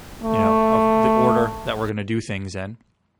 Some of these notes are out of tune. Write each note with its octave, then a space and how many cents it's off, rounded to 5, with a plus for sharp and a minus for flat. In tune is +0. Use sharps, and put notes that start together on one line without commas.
A3 +10